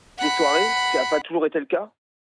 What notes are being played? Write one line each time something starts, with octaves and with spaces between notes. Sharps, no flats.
F#5 B5